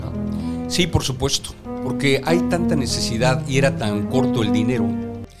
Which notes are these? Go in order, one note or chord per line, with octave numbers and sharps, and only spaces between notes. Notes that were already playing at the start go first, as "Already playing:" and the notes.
Already playing: E2 B2
G#3
B3
G#2
B3
E2 B2 B3
A#3
G#3
D#3
G2 E3
G#3
B3
B3
G2 A#3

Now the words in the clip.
¿no? Sí, por supuesto, porque hay tanta necesidad y era tan corto el dinero